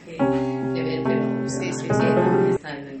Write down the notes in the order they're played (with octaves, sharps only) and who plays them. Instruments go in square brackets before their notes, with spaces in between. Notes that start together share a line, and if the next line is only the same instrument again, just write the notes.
[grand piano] C3 [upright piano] C#4
[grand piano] C3
[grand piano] C3 [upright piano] A3
[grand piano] C3
[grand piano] C2 [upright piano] G#3
[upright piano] A3
G#3
F3
F#3
G3